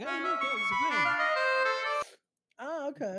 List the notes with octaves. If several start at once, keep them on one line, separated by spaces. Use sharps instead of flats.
C#4
E5
C#6
C#6
B5
D4
F5
D#5
C5
A4
D5